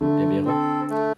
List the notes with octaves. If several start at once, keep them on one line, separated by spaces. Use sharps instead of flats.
D3 A3
C4 A4
A3